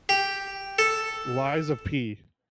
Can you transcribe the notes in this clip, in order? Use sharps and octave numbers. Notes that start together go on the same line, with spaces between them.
G4
A4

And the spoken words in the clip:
Lies of P.